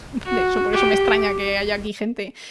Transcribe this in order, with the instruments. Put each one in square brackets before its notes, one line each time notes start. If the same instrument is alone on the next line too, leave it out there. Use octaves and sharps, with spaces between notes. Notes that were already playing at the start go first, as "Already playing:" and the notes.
[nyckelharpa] F#4
G4